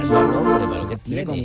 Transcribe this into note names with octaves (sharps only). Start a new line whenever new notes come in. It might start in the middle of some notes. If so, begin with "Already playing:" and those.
Already playing: D4
A#3 F4 A4
D#3
A#3 F4 A4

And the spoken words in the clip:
pasó al hombre, Pablo? ¿Qué Tiene tiene?